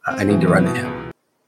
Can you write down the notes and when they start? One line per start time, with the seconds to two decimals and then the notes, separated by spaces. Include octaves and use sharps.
0.11 C4
0.28 B2 E3
0.48 B2
0.66 B2
0.85 C#2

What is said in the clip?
I need to run to him.